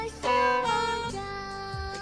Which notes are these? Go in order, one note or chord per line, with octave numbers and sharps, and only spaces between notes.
B3
A#4